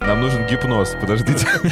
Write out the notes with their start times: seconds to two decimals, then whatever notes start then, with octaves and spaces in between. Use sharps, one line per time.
0.01 E1 B3 D5 F6 A#6
1.27 F2 E3 G#3